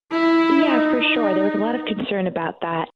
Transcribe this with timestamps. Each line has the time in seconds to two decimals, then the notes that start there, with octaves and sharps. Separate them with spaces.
0.12 E4
0.70 D#4